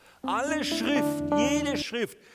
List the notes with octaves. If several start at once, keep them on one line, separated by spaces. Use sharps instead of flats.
E2 C4
E2 D4
A3 E4
D3 D4
E2
D4
E2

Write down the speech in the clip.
Alle Schrift, jede Schrift,